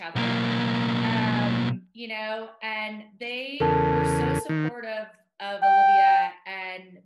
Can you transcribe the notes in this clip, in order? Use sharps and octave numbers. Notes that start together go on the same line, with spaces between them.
B1 A#3
E2 C#3 A4 A#4 A5
D#3
G5